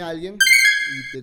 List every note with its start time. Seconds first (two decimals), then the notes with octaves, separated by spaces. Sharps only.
0.40 G6
0.47 C7
0.53 C#7
0.59 C7
0.65 G#6